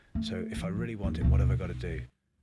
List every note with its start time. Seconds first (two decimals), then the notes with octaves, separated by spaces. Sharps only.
0.15 A3
0.56 F3
0.77 C4
1.04 D#2 F3
1.21 D2 B2
1.62 B1